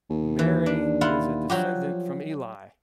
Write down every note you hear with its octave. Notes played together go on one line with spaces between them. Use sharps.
D#2
E3
D4
E4 F4 F#5
F3 F#3 F#4 G4